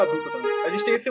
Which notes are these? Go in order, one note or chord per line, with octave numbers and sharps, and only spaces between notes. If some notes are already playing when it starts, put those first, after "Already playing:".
Already playing: A#4
G#4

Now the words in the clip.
adulta também. A gente tem esse